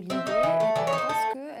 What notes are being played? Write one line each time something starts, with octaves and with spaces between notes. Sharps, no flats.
C4 E5
D#4
E3
A3
E3 D5
C#5
D#4
C5
A3